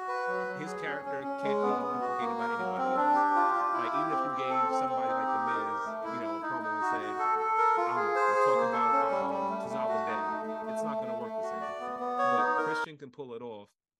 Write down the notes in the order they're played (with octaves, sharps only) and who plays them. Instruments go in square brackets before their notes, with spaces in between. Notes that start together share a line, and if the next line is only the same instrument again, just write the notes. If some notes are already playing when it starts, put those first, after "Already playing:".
Already playing: [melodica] F#4
B4
F#3
F#3
G#4
C#4
C#4
C#4
G#3
B3
B3
F#4
A#3
A#4
F#3
C4
D4
G4
F4
F4
E4
G4
C4
C4
A4
C4
C4
D#4
G4
A#4
A#4
A3
E4
E4
D#4
D#4
F#4
F#4
A4
A4
A#4
F4
G#4
C5
G#4
A#3
A4
C#4
G3
G3
A3
A3
F#4
D#4
A3
A3
A3
A3
A3
A3
F#4
D5
B3
B3
C#5
D#4
A#4